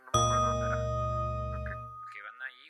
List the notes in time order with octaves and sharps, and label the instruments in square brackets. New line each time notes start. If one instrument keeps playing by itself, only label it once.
[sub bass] C#2 [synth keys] A#2 [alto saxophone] D#5 [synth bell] D#6